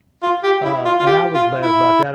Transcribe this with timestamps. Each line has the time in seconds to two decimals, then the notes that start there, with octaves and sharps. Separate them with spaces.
0.23 F4
0.44 G4
0.64 E4
0.85 F4
0.99 F4
1.07 G4
1.35 F4
1.63 E4